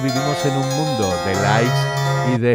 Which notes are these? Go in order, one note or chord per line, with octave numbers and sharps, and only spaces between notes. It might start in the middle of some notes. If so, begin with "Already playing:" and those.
Already playing: A3
F5
F3 F#5
C4 A5
C4
G#5
C4
G#5
F3
C#3 E5
C#3
D#5
C#3
D5
F3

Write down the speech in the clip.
vivimos en un mundo de likes y de